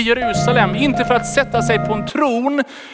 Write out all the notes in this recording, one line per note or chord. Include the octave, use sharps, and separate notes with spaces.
F5
D3 F3 G#3 D#5
F5
D3 F3 A#3 F5
D#5
D#5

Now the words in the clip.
Jerusalem. Inte för att sätta sig på en tron,